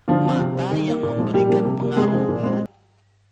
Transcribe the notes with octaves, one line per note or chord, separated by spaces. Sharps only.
D3 F3 F4
F3 C4
C3
G3 C4
D#3
A#3
A#2
F3 G#3
A#2 G3 G4
F3 A#3
C3
G3 A#3
C3 G#3 G#4
F3 C4
A#2
G#3 C4